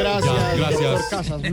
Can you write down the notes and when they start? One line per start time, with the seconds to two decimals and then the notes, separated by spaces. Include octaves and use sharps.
0.22 G2 D3 F3 B4
0.76 A#4 B4
0.94 A5 G6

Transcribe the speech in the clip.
Gracias, Ya, gracias. doctor Casas.